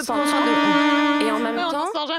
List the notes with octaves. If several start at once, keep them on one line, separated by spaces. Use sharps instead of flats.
D4 D#4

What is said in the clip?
de soin prendre de toi. de. Et en même Mais temps,